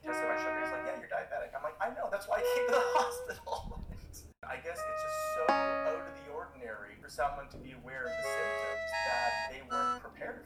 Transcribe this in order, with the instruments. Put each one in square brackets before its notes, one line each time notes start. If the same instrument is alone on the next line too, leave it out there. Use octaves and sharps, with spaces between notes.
[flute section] D#4 F#4 D#5
[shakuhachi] B4
[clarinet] D#5
[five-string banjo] C#4
[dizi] E5
[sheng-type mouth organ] G#4 C#5
G#5 A#5
[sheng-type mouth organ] B3 F#6 [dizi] E6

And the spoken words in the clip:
tested my sugar. He's like, Yeah, you're diabetic. I'm like, I know. That's why I came to the hospital. I guess it's just so out of the ordinary for someone to be aware of the symptoms that they weren't prepared